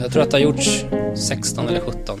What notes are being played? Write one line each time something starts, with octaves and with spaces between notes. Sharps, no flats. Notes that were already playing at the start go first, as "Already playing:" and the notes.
Already playing: C2 C3
F#3 A#3
C2 C3 A#3 C#4
C#4
G#3 C4
A#1 G#2 G#3 C4
A#1 G#2
D#3
F3